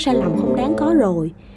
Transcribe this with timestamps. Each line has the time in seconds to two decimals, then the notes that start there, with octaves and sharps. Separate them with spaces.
0.09 C3
0.21 A2
0.33 G2
0.45 C3
0.57 A2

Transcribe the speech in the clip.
sai lầm không đáng có rồi